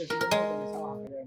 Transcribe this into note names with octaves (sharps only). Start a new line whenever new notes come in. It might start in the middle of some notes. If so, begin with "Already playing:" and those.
A#4
A#4
G#3